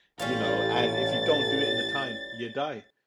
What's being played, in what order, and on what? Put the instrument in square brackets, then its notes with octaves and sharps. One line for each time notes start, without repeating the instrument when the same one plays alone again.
[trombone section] A1 [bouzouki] G3 C#4 F4 [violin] A6